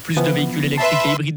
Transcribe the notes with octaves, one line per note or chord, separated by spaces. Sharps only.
E3 F3 B3
B4 E5 A5 C6 C7